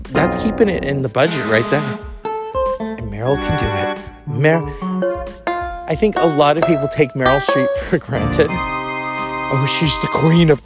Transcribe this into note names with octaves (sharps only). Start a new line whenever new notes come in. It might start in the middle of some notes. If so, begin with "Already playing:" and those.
B1 F2 F4 D#5
G#3 A3
A4
C5
A3
G3 D4 F#4 G#6
D3
G#4 B5
F#3 C#6
F4 C#5
F4
F#4
E5
G4
C#5
D#2 A#2 D3 F3 D5 D#5
C3 D#4 G4 C6 D#6 C7